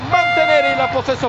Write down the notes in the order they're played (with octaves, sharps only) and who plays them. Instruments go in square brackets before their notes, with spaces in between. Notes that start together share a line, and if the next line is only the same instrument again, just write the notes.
[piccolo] F5